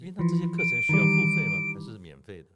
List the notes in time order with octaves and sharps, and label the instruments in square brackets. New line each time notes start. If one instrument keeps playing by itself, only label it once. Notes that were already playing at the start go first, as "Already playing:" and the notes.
[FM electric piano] E3 F3
[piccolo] D7
[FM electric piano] D#3 E3 G3